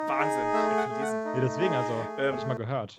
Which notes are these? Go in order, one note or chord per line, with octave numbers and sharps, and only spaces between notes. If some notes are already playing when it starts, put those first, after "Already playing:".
Already playing: D#4
G#4
A3 E5
F#5
A3
F#5
D#4
G#4
A3
A3